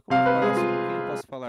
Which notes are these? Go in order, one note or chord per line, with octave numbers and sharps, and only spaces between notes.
C3 F5
B4
G#3 G#4
F4